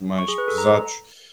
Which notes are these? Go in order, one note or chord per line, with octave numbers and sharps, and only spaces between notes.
C#6
G#4
B4
A4
A#5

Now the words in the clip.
mais pesados,